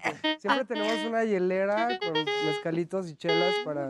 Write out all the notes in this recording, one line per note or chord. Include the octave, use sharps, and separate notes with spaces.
D#4
C#4
D#4
E4
F#4
G#4
A#4
G#4
G#4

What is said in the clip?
gente. Siempre tenemos una hielera con mezcalitos y chelas para...